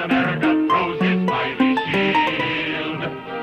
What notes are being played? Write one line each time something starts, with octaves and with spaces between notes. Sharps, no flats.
C4
D#2
D#4
C6
F#3
B4
C4
A5
G3
A#5
C5
B4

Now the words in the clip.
America throws his mighty shield,